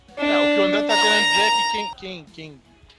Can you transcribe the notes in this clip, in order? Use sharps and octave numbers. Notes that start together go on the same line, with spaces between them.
D4
A#5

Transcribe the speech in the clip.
É, o que o André tá Não, querendo é- dizer é que quem, quem, quem,